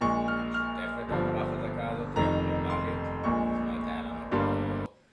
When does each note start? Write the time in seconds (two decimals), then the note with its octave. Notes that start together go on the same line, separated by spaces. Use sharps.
0.01 A#1 A#2 G#3 C#6
0.28 F6
0.54 F6
1.08 G1 G2 F3
2.16 F1 F2 D#3 A#5
2.70 C6
3.24 A#1 A#2 G#3 C#6
4.31 G1 G2 G3 A#3 C6